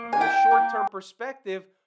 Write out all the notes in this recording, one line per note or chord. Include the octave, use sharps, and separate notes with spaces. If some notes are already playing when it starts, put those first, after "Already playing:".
Already playing: A#3
G#5
E4 G5
A#3